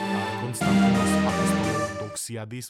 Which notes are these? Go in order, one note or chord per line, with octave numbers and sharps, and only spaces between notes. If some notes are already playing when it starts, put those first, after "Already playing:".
Already playing: A2 G3 A5
F2 D#3 G3 F5
D#5
D5
D5